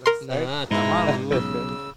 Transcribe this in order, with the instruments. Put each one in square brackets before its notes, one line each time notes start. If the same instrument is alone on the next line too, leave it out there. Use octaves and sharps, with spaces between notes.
[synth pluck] A#4 C6
[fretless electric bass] G#2 [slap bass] B2 [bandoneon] G#3 E4 A#5
[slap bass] B1 [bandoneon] C#3 E6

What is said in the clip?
Não, tá maluco.